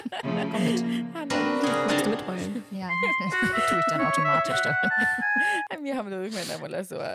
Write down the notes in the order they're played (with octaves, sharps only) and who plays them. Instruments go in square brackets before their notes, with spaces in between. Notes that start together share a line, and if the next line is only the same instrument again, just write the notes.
[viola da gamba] C#3 F3 A3
A#3
[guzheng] C4 D4 F#4 A#4 B4
C#3 G#4
C4 D4 D#4 G#4 A5 A#5
[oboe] C6
F#4
E5
C#5
E5
F#5
A5
G#5